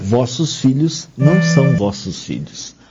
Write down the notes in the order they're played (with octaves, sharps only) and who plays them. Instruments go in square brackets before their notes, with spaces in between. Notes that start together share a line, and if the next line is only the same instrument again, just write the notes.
[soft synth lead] E3 [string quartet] D5